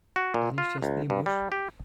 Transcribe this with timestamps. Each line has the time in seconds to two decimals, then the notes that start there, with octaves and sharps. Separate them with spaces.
0.16 F#4
0.34 A#2
0.58 F4
0.82 C#2
1.10 G2
1.26 G3
1.52 G4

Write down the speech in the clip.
ani šťastný muž,